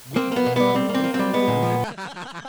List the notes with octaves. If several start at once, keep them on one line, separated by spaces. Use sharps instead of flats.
A#3 C4
A#3 B3
B2
G3 B3
G3 C4
A#3
C4
A#3
C4
G3
G#3 B3
A#2
F3